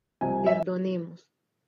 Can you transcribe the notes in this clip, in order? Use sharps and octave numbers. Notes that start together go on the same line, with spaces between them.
C2 C3 F3 G#5
E5